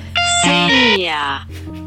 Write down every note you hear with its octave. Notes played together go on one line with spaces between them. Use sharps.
F5
F3
A#4 B4